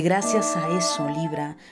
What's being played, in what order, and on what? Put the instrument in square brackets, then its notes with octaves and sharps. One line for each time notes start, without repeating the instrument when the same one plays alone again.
[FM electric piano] A#3 D#4 G5 [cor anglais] D4 [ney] E5 [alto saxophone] A5